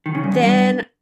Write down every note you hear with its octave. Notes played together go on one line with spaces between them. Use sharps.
D#3
C#3
G2
E2
G2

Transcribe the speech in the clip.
then